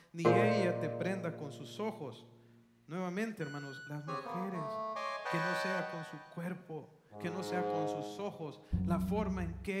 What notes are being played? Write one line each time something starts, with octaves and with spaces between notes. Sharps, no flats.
A#2 G#3 A#3 C5
F#6
C4 G4 G#4 C#5 G#5
A#3 B3
A3
C#5 D#5 G#5 C6 D6
B4 C#5 D#5 F#5 G5 A5
G#2
C2 F#2 F3 F#3